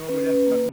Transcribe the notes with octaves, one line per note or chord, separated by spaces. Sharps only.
C#4 B4
A#3